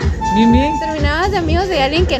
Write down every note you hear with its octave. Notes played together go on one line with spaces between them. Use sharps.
A5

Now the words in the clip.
Bien, bien. terminabas de amigos de alguien que.